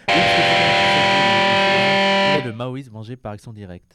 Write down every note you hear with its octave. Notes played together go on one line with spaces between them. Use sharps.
G3 F4